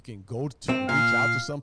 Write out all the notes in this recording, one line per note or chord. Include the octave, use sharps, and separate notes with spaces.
C4
A#2 F5